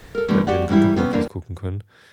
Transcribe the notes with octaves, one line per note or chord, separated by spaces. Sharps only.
A4 A#4
D3 E3 G3 A3 B3
F#4 G4 D5 F#5
G#2 E3 G3 E4
C3 B3 C#4
E2 D3 A#3 D4